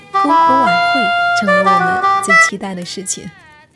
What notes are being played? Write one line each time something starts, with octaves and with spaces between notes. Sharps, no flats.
G4
E4
F5
D5
G4
F#4
G4
E5